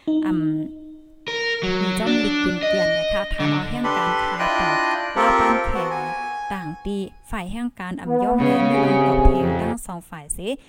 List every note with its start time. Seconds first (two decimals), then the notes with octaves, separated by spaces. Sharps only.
0.08 D#4
1.28 A#4
1.63 F#3
2.06 D4
2.63 D#5
3.40 D3
3.84 D4 G4 A4 B4 B5 C6
4.39 D4 E4 F4 D#5 G5 F#6
5.16 C4 F4 G4 A4 A#4
5.75 B3 F#4
5.91 G#5
8.06 B3
8.39 C#3
8.73 C3 G#4
9.40 F2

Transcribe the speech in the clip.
อ่ำอ่ำจอมลิกกินเกียนนะคะทำเอาแห่งการขายต่อลาวปานแขต่างตีฝ่ายแห่งการอ่ำย่อมแลมีลองตอบเทงตั้งสองฝ่ายสิ